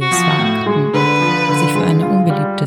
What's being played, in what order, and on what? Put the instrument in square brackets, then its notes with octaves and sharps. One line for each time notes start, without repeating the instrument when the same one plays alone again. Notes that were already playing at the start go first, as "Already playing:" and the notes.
Already playing: [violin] F#4
[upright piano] F3
A2
G#3
[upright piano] D3 [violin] B4
[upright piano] F3
D3
G#3
F4
G3